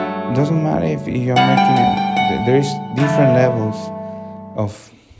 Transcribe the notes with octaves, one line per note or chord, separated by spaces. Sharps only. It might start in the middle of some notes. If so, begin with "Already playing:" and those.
Already playing: G2 F#3 A3 E5
A2 G3 F#5
G5
F#5
G5
F#5
G2 E3 A3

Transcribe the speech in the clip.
doesn't matter if you're making it there is different levels of